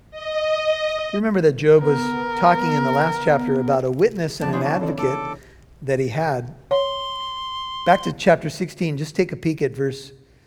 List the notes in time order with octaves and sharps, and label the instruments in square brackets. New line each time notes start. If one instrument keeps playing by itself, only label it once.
[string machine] D#5
[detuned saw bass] B3 [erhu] A#4
[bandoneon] F2 D5 A5 [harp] D3 [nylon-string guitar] F3 B3
[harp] C#3 E3 D4 [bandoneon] G#4 C5
[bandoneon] F#4 D5 A5
[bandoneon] F2 [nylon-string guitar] C4 A4 D5
[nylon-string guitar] B3 [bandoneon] A4 D6
[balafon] C#5 [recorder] C6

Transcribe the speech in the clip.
Do you remember that Job was talking in the last chapter about a witness and an advocate that he had? Back to chapter 16, just take a peek at verse